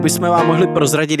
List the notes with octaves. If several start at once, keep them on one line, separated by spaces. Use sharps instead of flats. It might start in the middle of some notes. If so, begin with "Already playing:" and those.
Already playing: A2 F3 C4 F4
D#3 A#3 F4 A#4